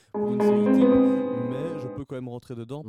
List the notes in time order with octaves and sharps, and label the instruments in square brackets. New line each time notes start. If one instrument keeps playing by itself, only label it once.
[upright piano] G#3
G#3
C4
B3
C4